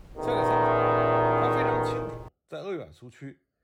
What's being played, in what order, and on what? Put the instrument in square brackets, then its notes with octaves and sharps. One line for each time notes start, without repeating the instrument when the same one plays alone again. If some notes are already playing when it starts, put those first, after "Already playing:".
[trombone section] A1 E2 D#3 [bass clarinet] A#2